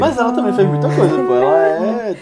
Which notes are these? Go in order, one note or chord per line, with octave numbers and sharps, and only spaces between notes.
B3
D3
F#4
G4
A3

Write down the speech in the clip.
Mas ela também fez muita coisa, pô. Ela é...